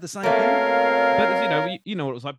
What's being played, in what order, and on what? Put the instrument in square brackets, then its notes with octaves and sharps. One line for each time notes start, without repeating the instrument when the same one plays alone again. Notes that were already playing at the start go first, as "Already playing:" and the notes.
[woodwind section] B2 C4 F5 [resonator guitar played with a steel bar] A3 A#3 [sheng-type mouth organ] A#4 [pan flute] C#5